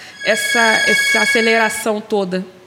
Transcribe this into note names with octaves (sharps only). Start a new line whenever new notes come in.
G#6 C#7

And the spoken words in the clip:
essa, essa aceleração toda